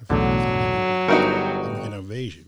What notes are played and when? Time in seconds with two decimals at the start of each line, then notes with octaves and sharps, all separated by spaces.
0.10 B1 E2 A2 D3 F#3
1.08 G1 G2 D#4 F#4 A#4 G5 C#6